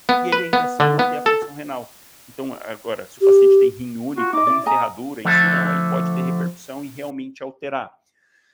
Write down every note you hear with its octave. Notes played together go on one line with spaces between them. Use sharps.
B3
B4
B3
D3
B3
A4
G4
F4 F#4
D#4 D#5 D6
E4 D5
D#5 G#5 A#5 D#6
D3 F3 A3 A4